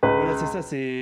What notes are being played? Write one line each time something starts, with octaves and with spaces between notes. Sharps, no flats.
C#2 B4